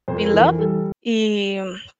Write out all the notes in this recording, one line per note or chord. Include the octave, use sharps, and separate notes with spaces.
F2 C5
A#4
A4
E3 A#4
G3 A4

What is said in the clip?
Been Love y